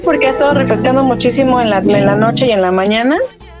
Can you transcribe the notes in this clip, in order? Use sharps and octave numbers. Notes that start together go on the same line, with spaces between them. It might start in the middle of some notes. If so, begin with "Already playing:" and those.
B4
A4
G#4
F#4
B2 F#3 B3 E4
D#3 A3
B3
C#3 E3 G#3 C#4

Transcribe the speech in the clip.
porque ha estado refrescando muchísimo en la, en la noche y en la mañana.